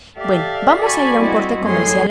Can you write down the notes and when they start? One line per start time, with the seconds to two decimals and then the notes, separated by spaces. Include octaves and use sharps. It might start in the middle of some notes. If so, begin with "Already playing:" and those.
0.17 G4 A4 D5 E5 F5
0.79 F#4 A4 D5 G#5 B5 C#6
1.18 G3 C4 E4 F#4 D#5
1.64 F#2 A2 E4 G#4 C#5 C6